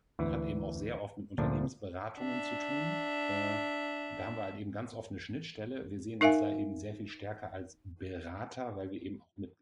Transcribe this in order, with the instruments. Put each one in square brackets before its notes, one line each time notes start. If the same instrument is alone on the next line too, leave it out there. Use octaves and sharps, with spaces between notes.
[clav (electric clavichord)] D2 E3
D2 A#2 D3 F3 D4
[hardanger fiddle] D4 E5
[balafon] D#4 A#4 E5 F5 G#5